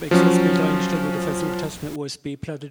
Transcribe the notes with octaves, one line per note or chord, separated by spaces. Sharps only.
F3 F#3 C#4